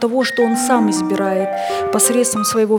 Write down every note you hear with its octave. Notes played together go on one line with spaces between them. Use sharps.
A#6
G5
B3
D#4
D6
D5
G5
F5
G4
C5
D#6